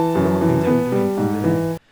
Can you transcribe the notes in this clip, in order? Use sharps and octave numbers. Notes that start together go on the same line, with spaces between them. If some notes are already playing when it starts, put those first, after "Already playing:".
Already playing: E3 A5
F#2
E3
B3
G3
G#2
E3